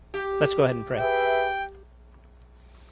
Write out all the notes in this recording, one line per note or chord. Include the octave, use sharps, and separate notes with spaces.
G4
G#4 B4 E5 G5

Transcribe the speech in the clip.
Let's go ahead and pray.